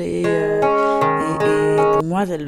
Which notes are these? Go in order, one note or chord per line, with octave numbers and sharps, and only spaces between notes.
G#3
C#4
D#3
G#3
C#4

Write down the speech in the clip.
Et, euh, pour moi,